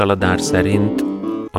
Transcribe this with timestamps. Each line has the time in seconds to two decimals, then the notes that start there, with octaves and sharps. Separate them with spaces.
0.20 E1
0.46 D3
0.71 C2
0.94 G2
1.23 A2